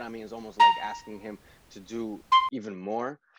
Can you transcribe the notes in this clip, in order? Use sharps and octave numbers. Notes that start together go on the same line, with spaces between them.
A#5
C6